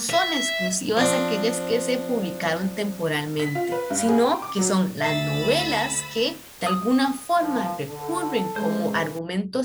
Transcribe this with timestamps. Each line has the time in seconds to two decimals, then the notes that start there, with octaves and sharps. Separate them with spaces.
0.10 E5
0.97 F3 C4 D4
3.40 B6
3.55 F4
3.72 B4
3.90 G2
4.09 G#4
4.24 G5
4.42 D6
4.59 F#3
5.01 D2 E5 B5 E6 A6 C7
6.67 D#6
7.41 A#2 F3
7.87 D3 A4
8.56 A2 C#3 E3 G#3 C5